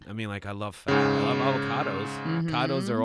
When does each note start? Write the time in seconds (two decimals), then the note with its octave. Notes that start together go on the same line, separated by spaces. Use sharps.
0.88 G#2 C#3